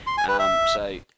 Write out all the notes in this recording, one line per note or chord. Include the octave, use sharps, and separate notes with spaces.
C6
G#5
B4
E5